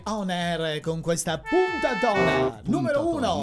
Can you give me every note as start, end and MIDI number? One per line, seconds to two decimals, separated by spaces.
1.46 2.14 69
2.14 2.48 39
2.14 2.48 48
2.14 2.37 66